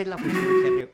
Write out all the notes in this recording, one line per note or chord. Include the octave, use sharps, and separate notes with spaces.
B3
E4
F#3
F#4